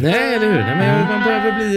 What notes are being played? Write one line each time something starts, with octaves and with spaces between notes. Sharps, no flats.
A#3
B3
C4
A3
B3
B3
C4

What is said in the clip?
Nej, eller hur? Nej, men Mm. man behöver bli